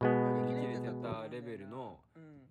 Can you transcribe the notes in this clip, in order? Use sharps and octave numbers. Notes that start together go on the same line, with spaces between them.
B2 G#3 B3